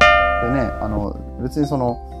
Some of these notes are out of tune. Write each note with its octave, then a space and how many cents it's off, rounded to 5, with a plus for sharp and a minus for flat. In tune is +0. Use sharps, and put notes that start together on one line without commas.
D5 +45 F5 +0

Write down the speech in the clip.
でねあの別にその